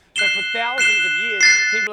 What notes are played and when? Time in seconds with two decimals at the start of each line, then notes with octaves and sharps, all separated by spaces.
0.16 F#6 C7 E7 G7
0.78 F#6 C7 E7 G7
1.41 F#6 A6 C7